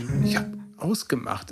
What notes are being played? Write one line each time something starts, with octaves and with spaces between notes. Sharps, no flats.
C#3
G3
G#3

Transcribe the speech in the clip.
Ich habe ausgemacht.